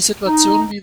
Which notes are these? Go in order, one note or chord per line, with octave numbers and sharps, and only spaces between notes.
D#4